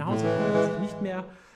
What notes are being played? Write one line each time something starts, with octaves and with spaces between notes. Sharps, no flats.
A2
E3
G#3
E3